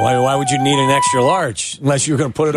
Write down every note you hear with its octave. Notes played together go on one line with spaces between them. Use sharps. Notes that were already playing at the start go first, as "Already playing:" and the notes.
Already playing: G5
G5
F#5
G5
B5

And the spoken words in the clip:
Why, why would you need an extra large unless you were going to put it